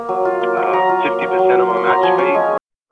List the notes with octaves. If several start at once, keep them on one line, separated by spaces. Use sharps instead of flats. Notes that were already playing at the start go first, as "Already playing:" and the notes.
Already playing: A#3
F#3
F4
A#3
F#3
F#3 A#5
F4
A#3
F#3
F#3
F4
A#3
C6
F#3 A#5
F3 G#5
C#4
G#3